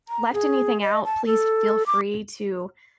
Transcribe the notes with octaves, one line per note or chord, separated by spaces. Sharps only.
A#5
G#4
D#5
A5
A4
D6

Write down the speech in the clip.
left anything out, please feel free to